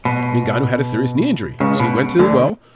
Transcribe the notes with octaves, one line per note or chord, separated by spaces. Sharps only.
B2
C#2 C#3
B2
D2 D3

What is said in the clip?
Ngannou had a serious knee injury. So he went to the well,